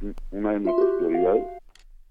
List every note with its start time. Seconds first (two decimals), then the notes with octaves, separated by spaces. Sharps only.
0.65 F4 E5 C6
0.78 F#4 G4
1.15 F5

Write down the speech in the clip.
una de nuestras prioridades.